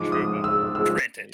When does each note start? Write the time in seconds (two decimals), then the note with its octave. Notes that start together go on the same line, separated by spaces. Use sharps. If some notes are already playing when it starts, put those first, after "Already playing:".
Already playing: G#2 F3 G#3 D6
0.12 D#6
0.44 E6
0.75 F3 G#3 E6